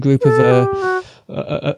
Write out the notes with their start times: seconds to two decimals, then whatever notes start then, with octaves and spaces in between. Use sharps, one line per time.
0.21 B4
0.24 A4
0.51 G4
0.82 F#4